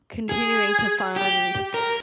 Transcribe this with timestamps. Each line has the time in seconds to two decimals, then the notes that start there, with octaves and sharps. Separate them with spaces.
0.29 G#4
1.16 G4
1.74 A#4